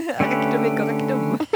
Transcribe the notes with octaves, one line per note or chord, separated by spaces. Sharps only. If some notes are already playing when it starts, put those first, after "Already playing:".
D3 A3 C#4 G4 B4